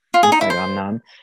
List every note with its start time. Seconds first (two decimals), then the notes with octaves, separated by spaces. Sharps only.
0.14 F4
0.23 G#4
0.32 D#4
0.41 E4
0.50 C5